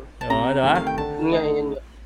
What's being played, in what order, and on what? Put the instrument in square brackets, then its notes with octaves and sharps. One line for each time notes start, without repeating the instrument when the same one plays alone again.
[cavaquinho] A5
[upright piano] C3 [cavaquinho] A#5
[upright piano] D#3 A3
[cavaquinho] F5
G5
[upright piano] D3 [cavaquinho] A5
[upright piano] A3 D#4 A4 D#5